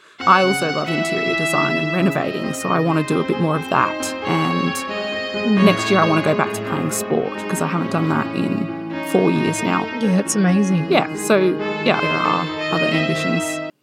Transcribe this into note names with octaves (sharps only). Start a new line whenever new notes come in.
C4 F#5
C#3
C4
E3 E5
E3
E3
C#3
E3
C#3
C4 D#5
C4
C#3
D#4 C5
C4
G#4
C4 C5
D#4
C4
G#4 C#5
C4
C4
G#3 D#5
C4
G#3
A2 C#5
A2
G#3
G#3 G#4
A2
C4
G#3 F#4
C4
D#4
G#3
C4 C#4
A2
A2
E3
A2
E3
C#4 D#4
E3
A2
A3
A3
C#4
E3 F#4
C#4
G#4
E3
D#3
G#3
D#3
G#3 A4
D#3
C5
D#4
D#3 A4
D#4
D#5
D#3
C4 E5
D#3
D#4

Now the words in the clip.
I also love interior design and renovating, so I want to do a bit more of that. And Yeah. next year, I want to go back to playing sport because I haven't done that in four years now. Yeah, it's amazing. Yeah, so yeah, there are other ambitions